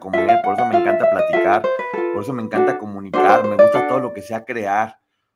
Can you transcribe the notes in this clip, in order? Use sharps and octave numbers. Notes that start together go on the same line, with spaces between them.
F4 A4 E5
F5
F#5
F#5
F4 A4 F5
E5
E5
D#5
F4 A4 E5
C5
B4
F4 A4
D4 F#4 A4
D4 F#4 A4 C5
C5
C5
D5
D4 F#4 A4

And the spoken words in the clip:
comer, por eso me encanta platicar, por eso me encanta comunicar, me gusta todo lo que sea crear.